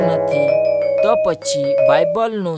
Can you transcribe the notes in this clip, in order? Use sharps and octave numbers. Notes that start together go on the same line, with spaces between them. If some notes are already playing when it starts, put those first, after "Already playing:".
Already playing: G#2 E3 G#3 C#5
D5
D#5
D5
C#5
D#5
C#5
C#5
D#5
D5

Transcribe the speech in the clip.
નથી, તો પછી બાઇબલનો